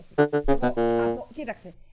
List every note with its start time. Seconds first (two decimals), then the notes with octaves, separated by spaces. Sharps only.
0.18 D3
0.33 D3
0.48 C#3
0.62 B2
0.77 A#2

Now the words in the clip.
Όχι. Και εγώ, από... κοίταξε,